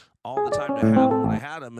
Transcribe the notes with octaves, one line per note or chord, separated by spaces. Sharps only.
G#4
D5
C#4
A2
C4
A4
A1